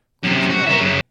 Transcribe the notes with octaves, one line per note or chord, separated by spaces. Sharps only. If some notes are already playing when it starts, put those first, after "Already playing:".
F#2 C3
F#4
A#4 E5
F#2 C#3